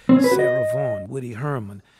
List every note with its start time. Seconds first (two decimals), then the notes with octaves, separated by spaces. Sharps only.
0.09 C4
0.17 C#4
0.24 B4
0.32 F#4
0.39 D#5